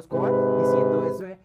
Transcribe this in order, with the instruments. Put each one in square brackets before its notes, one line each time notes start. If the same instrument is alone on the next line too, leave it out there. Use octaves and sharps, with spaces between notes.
[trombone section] G#2 C3 B4